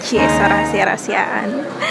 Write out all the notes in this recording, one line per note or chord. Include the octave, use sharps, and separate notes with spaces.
D#2 C#3 G#3 D#4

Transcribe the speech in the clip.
Cie rahasia rahasiaan